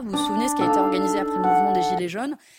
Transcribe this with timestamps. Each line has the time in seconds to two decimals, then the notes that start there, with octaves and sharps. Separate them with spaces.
0.13 D4
0.59 D4 D#4 A4 F5
1.44 F#5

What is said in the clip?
Vous vous souvenez ce qui a été organisé après le mouvement des Gilets jaunes?